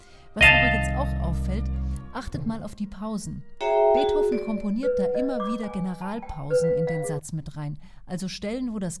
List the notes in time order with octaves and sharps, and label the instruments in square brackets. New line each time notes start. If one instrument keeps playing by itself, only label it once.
[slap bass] C2 D#3 [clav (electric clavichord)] D#5 F5 A5
[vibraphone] F#4 G#4 C#5 E5 G5 A#5
F#4 G#4
D5
[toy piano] B4
F#5
D#5
D6
G#5
A5
G5
B4
F5
F5
G#4